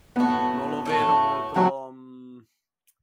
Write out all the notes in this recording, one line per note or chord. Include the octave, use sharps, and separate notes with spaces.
A2 A3 B3 F#4
A2 A3 F#4
A2 F#3 A3 F#4